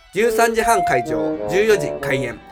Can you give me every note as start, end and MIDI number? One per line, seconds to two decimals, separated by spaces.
0.21 0.51 57
0.59 0.99 77
1.06 1.33 51
1.38 1.59 44
1.69 1.94 38
1.99 2.24 49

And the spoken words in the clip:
13時半会場14時開演